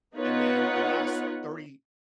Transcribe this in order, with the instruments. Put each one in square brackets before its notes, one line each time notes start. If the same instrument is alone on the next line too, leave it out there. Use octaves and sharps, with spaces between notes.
[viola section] B3 D#4 F4 B4 C#5 F#5